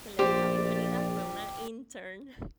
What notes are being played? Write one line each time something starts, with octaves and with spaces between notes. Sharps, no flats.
A#1 G4 C5 D5